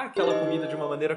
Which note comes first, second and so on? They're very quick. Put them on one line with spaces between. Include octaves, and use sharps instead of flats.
G4 E4 B4 D#4 D#5